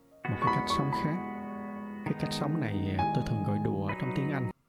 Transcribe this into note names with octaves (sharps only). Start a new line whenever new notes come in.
G#3 B3 F#4
C#6
B5
C#6
B5
D#3 G#3 B3 D#4
G#5
F#3 D#4 B4